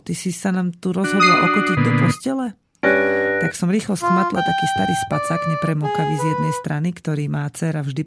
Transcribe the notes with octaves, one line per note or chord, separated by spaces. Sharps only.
D4 F#4
D#6 C7
A#2 D3 B3
G2 G3 C#4 F#6 A#6 D7
F4
G5
D5
G#4
B4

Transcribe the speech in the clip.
Ty si sa nám tu rozhodla okotiť do postele? Tak som rýchlo schmatla taký starý spacák nepremokavý z jednej strany, ktorý má dcera vždy